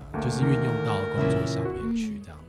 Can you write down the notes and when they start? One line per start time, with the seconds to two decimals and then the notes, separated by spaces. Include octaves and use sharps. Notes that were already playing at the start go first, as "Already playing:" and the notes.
0.14 D2 A3 A#3
0.42 D#3 A#4
1.18 A#2 C#3 E3 C#4 E4
1.65 F#4